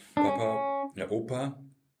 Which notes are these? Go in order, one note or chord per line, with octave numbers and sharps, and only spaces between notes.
D4
C#4
C#4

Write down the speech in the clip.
Papa, ja Opa,